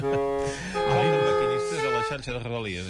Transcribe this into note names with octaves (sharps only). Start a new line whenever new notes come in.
C#3
F3 G#4
A4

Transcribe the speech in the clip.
Falten maquinistes a la xarxa de rodalies.